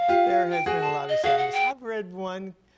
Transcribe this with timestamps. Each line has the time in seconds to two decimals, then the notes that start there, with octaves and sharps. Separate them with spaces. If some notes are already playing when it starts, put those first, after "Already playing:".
Already playing: F5
0.08 F4 G4
0.51 G5
0.66 F#4 G#4 G#5
0.81 A5
1.09 D#5
1.24 F#4 G#4 F5
1.38 F#5
1.53 G5